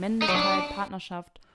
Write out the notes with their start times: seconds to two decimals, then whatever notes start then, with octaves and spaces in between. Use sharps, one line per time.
0.22 D#4
0.29 F#3
0.35 D4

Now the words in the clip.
Männlichkeit, Partnerschaft